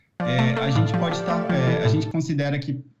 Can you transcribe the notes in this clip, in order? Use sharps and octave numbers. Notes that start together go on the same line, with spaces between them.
F3 D5 F5
A3
A3 A4
A2
F3 G4
F3
A3
F3
E3 A4
A2